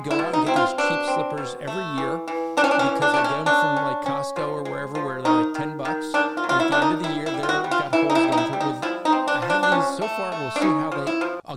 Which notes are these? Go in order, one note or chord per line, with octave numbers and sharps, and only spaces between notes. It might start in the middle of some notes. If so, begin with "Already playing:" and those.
Already playing: G#3
E4
B2
D#4
C4 E4
F4
B2 D4
C4
B2
A3
E3
E3
E3 D4
C#4
D4
C#4
E3
D4
A3 D4
C#4
C#4 D4
C#4
C#4
F3
G#3
F3
D#3 D#4
D#3
D#3
D#3 D4
F4
F#3
F4
E4
D#3 D4
D#4
G3 E4
E4
G3
F4
F#4
G3
F4
E3 E4
D#4
E4
G3
D#4
E4
G3
D#4
F3 E4
D#4
C4
D4
F3
D4
D4
F3 C#4
A3
A3
D4
C#4 D#4
F3
E4
F3